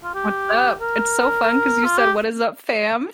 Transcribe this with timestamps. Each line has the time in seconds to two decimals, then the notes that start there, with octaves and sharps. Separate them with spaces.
0.04 F4
0.14 G4
0.80 A#4
1.85 F4
1.98 G4